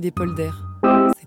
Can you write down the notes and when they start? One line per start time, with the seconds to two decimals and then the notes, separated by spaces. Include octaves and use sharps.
0.17 F#2 D#6
0.83 G#3 C4 E4 G4 D#6 E6